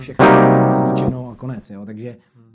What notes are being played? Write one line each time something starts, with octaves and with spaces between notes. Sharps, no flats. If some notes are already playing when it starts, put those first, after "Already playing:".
C3 F#3 G3 A#3 D#4 G4